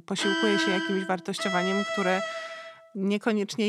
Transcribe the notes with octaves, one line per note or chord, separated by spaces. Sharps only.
E4 G6
E5